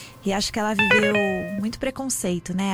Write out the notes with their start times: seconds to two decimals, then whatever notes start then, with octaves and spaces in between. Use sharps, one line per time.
0.79 A5
0.91 B4
1.03 C#5
1.15 D#5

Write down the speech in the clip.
E acho que ela viveu muito preconceito, né?